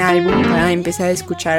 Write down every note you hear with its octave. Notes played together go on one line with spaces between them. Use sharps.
F4
F2 D3 G3 A4
A#3